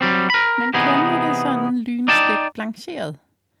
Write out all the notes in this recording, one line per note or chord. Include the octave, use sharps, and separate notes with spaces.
F#3 G3 C4
A#4 B5
C3 E3 B3 D#4 G#4
D#4 D5 G5 A5